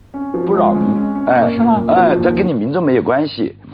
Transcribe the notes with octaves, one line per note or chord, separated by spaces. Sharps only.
C#4
F3
G#3
C#4
C#4
C#4
A#3
A#2
A#2
F3
D#2